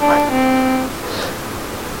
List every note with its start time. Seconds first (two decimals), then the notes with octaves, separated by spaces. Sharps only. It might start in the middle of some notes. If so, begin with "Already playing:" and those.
Already playing: D4
0.32 C4